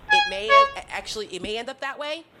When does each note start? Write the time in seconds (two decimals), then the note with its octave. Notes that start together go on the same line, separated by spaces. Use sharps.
0.10 G#5
0.49 C#5